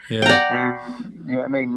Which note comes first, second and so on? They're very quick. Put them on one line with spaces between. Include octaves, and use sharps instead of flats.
G5 A#5 D5 F#5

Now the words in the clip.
Yeah, Um, you know what I mean?